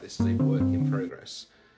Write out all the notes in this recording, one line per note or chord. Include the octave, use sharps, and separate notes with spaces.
G2 A#3
D3 C4
G2 C4
D3